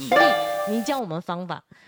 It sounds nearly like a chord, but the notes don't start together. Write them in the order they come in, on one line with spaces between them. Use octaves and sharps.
F5 D5 G5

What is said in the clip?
所以你教我们方法。